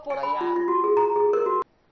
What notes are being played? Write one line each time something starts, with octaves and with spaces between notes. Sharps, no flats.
G#5
B5
F4
F4
F#4
G#4
A#5
G#4
A#4
F#4